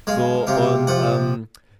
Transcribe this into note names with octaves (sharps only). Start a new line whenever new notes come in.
G#3 F5
C3 F5
F3 F#5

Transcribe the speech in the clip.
So, und ähm,